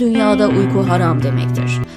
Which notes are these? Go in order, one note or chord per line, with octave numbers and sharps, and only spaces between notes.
C4
B2
B2
B2
B2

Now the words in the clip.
dünyada uyku haram demektir.